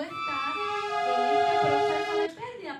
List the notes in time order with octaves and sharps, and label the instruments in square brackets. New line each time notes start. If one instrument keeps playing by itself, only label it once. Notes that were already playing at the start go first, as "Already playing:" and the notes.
[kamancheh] D6 E6
[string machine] G#4
[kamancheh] F5 F#5